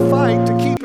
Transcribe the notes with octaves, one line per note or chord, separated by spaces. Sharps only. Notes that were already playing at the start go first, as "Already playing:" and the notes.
Already playing: A#2 F3 G#3 C#4 F4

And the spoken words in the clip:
fight to keep